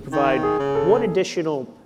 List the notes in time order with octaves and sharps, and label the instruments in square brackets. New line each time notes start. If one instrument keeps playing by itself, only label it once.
[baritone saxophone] D#3
[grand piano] G#4
[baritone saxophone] C#3
[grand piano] A4